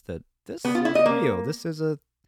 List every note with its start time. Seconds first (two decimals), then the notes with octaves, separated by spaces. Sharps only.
0.65 B3
0.75 F4
0.85 E4
0.95 D#5
1.06 A#3